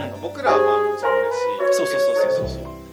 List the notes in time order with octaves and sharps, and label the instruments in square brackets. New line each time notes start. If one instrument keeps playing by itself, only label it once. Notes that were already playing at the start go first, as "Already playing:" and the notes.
Already playing: [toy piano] A#4 D5 G5 A#5
[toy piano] D#4 G4 C5 E5 G#5 [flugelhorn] G#4
[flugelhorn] A#4 [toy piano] C5 F5 G#5 C6
[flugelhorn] B4
[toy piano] F#4 B4 E5 [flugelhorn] C#5
[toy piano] E4 A4 C5 D#5